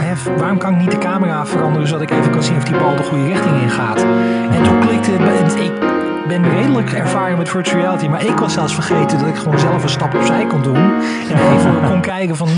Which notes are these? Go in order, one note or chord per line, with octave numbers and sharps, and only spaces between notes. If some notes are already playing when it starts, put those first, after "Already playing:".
Already playing: F2 C3
A#2 F#3 C4
G#3 C#4 G#4
A#2 F#3 C4
C3 D#3 F#3 A#3
F#3 C#4 F4 C5
A#2 F3 G#3 C#4 F4
A#2 F#3 A#3 F4
G#2 F#3 A#3
G#3 C#4 F#4 A#4
F3 C4 D#4 A#4
C3 F3 G#3
F#3 C4 F#4
G#3 C#4 F4 G#4
F2 D#3 G#3
A#2 F3 G#3 C#4 G#4
F2 C3 D#3 F#3 C4
F3 A#3 C#4 G#4 C5
A#3 D#4 F#4
F#2 D#3 A#3 C#4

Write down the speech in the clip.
Hef, waarom kan ik niet de camera veranderen... zodat ik even kan zien of die bal de goede richting in gaat? En toen klikte het- Ik ben redelijk ervaren met virtual reality... maar ik was zelfs vergeten dat ik gewoon zelf een stap opzij kon doen... en even kon kijken van...